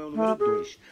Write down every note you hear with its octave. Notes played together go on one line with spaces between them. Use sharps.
A3
G#4